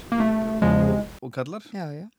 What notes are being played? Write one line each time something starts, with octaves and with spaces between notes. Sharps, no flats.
A#3
A3
E2 C#3 F3 G#3